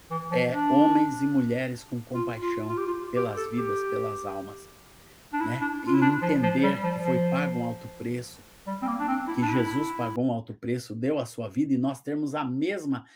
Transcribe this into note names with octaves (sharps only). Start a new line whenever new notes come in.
E3
F3
D4
F4
F4
F4
G4
F4
G4
A4
G4
D4
E4
D4
F4
E4
D4
F3
F3
G3
F3
F3
G3
C4
A#3
D4
C4
E4
D4
E4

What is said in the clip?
é homens e mulheres com compaixão pelas vidas, pelas almas, né? E entender que foi pago um alto preço, que Jesus pagou um alto preço, deu a sua vida e nós temos a mesma